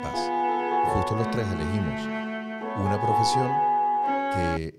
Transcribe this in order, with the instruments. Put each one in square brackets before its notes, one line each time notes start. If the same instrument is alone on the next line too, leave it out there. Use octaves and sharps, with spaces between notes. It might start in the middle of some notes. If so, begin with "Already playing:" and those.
Already playing: [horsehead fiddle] B3
[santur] F4 G#4
A4
G#4
F#4 A4
A4 C#5
[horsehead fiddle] A3 [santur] B4 D5
[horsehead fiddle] B3 [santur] A4 C#5
[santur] G#4 B4
F#4 A4
G#4 B4
[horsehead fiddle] C#4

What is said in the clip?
paz? Y justo los tres elegimos una profesión que